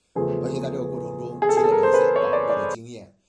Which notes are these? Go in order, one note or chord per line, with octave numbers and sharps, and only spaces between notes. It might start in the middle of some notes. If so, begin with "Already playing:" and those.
E2 C#3 F3 A3 G#4
G#4
A4
G#4
A4
A#4
C5
B4
C#5
D5
D5